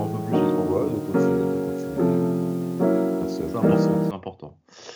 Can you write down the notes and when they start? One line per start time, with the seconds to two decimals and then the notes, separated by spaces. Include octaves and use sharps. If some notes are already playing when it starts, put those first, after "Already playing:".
Already playing: A2 E3 G#3
0.31 D3 F#3 A#3 D#4 F#4
1.14 C#3 F#3 A#3 C#4
1.96 C3 F3 A3 C#4
2.79 F#3 A#3 C#4 E4
3.62 E3 G3 A#3 D#4